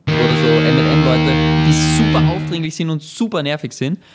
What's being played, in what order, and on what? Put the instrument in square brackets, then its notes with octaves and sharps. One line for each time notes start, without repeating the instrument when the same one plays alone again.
[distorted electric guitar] D#2 D#3